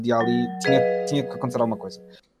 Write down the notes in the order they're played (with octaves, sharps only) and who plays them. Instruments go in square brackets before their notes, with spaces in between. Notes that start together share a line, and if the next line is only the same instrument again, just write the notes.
[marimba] F#3 A#4
G#4 B4 D#5 F5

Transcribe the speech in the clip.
dia ali. Tinha, tinha que acontecer alguma coisa.